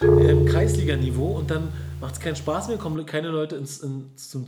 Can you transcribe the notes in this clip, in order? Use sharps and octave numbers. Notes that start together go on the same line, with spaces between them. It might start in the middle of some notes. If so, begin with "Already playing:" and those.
E2 C#3 F4 G#4 A4 G#6